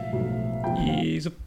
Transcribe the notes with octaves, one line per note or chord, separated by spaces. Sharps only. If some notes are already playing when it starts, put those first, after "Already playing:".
Already playing: B1 A2 F3 E5 F5
B1 A2 F3
E2 C3 F3 G5
F5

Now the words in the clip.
И за,